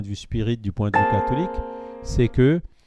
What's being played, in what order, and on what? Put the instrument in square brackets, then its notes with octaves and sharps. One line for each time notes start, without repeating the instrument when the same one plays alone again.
[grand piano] A#3 C4 G#4 [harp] A5 A6